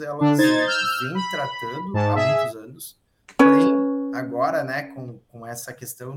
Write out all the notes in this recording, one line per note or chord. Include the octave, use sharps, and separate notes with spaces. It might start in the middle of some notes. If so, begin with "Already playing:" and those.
D3 D4
D#4 C5 G#6 A6
E6 F6 G6
B5
G#2 A5
G#4 E5
C#4 B4 C#5